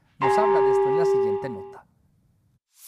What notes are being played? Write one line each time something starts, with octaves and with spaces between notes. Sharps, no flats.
G4 G#5 A#5 C6